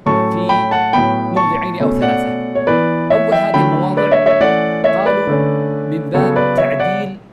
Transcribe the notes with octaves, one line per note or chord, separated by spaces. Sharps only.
A2 F#3 A3 C#4 A5 C#6
G5 B5
F#5 A5
A2 F#3 B3 G5 B5
A5 C#6
B2 A3 C#4
D5 F#5
C#5
E3 B3 B4 D5
C#5 E5
E5 G5
D3 F#3 A3 G5 B5
B4 D5
C#5 E5
C#5 E5
E3 A3 C#4 D5 F#5
C#5 E5
B4 D5
D3 A3 C#4
C#3 F#3 B3 A4 C#5
B4 D5
C#5 E5
D5 F#5